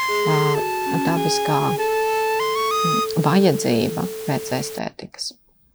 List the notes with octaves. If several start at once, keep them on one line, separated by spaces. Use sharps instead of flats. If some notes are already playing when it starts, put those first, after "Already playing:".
Already playing: C6
G#4
A4
G#4
F#4 A5
C#4
G#4 G#5
A4 A5
C6
C#6
D#6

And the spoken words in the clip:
Uh, dabiskā mm, vajadzība pēc estētikas.